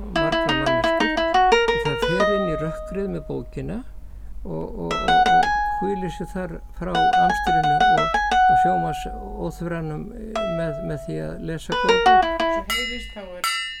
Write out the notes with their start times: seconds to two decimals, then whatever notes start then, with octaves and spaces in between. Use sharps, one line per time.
0.16 E4
0.32 E4
0.49 D#4
0.66 E4
0.84 E4
1.00 D#4
1.17 E4
1.34 F#4
1.52 A#4
1.68 A#4
1.85 A#4
2.02 B4
2.20 D#5
4.91 E5
5.08 F#5
5.26 F#5
5.43 G#5
6.95 F#5
7.13 F#5
7.29 G#5
7.47 F#5
7.63 F#5
7.80 F#5
7.97 E5
8.14 G#5
8.31 F#5
10.35 E5
11.72 B4
11.89 A#4
12.06 F#4
12.22 E4
12.40 E4